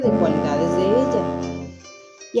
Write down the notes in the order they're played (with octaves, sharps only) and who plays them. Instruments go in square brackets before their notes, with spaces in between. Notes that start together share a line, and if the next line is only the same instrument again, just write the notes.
[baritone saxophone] F2 [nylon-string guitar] C#3 G#3 A3 [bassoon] D4